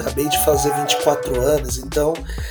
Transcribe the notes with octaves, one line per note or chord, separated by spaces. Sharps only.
F#5
G#5
F#5
B4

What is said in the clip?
Acabei de fazer 24 anos, então